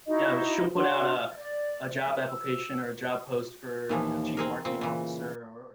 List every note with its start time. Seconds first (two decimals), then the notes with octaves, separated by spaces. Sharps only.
0.07 D#4 E4 F#4 D#5
0.75 D4 F#4 C#5 C6
1.37 D5
1.95 E5
2.26 E6
3.89 D#2 A#2 E3 F3
4.37 C4 G#4 A#4
4.65 A#2 C#3 C4
4.81 C#3 E3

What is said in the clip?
You know, she'll put out a, a job application or a job post for, you know, chief marketing officer or, or